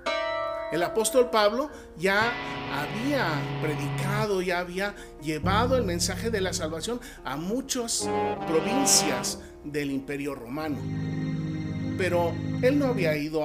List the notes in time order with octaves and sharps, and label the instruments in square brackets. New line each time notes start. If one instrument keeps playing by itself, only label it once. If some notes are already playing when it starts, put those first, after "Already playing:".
[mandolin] D#4 D5 E5
[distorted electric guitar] C#3 B3
[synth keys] C2 G#2 F3
[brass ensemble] G2 C#3 G#3 G#4
G#1 D2 G#2 F3 G3
[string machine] F2 G#2 D#3 C4 A#6 C7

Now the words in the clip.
El apóstol Pablo ya había predicado, ya había llevado el mensaje de la salvación a muchas provincias del imperio romano. Pero él no había ido